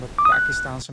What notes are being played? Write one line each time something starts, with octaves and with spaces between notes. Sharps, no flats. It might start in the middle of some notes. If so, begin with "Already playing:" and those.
D6
D#6
F#6